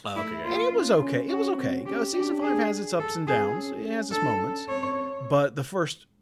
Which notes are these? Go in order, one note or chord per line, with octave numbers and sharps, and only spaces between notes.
A3 E4
A#3 F4
C#4
C#4
C#4 F#4
C4
C#4 G4
D4 G4
G#4
A4
C4 G#4
C#4
C#4
D4 A4
C#4
C4 C#5